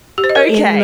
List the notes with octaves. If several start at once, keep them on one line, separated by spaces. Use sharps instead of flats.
G4
C5
D#5
A#4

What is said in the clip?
Okay.